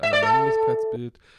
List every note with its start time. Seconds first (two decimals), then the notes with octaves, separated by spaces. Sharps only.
0.03 E5
0.13 D5
0.22 A4